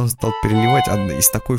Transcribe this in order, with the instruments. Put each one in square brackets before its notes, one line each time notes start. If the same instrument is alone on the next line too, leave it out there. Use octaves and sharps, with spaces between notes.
[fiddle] A4 B5
F#5 C6
C5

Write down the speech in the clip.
он стал переливать из такой